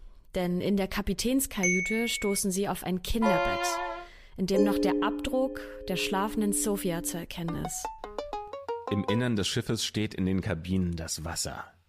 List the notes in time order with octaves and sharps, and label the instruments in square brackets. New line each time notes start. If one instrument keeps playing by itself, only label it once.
[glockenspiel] C#7
[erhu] F4 [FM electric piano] C#5 A5 B5
[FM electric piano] D4 G#4 C5
[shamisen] D4
F#5
A5
G#3
D5
G#4
C#5
A#4
C4
B4